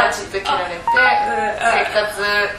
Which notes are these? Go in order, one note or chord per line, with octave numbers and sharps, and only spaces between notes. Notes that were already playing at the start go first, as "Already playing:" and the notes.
A#5
F#6
G#5